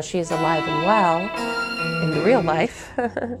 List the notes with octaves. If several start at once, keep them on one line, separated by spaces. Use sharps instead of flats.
E4 F#4 G5
A#3 C4 A#4 F6
E3
A#1 C3 E3